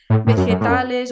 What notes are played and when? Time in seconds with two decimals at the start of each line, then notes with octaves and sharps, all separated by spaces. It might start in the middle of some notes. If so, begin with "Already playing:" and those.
0.10 A2
0.27 A2
0.37 F#2
0.49 F#2
0.61 A2
0.69 F#2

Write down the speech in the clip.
vegetales,